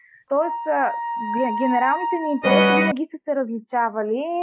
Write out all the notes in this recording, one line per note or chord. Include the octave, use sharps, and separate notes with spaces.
A#5
G3 C#4 B4 D#5 F#5